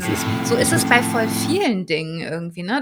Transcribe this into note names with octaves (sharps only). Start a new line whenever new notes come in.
F2 A2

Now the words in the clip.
es Und ist- so es ist es bei voll vielen Dingen irgendwie, ne?